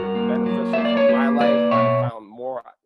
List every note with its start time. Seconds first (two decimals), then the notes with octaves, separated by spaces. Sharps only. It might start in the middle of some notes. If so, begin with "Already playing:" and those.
Already playing: G2 F#4 A#4
0.15 A#3
0.46 F#3
0.73 A#3 E5
0.85 D5
0.97 C#5
1.09 A#3 G4 B4
1.40 A#3 B4 D5
1.71 B2 C#5 E5